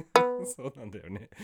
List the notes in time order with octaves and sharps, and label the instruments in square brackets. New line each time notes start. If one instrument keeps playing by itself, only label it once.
[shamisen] B3